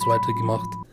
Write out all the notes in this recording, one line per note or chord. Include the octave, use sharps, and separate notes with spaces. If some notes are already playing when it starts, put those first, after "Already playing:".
Already playing: A2 F#3 B5
A2
F3